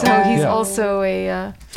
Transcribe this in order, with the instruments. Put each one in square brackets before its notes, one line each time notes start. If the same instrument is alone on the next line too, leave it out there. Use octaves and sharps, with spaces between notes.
[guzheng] G3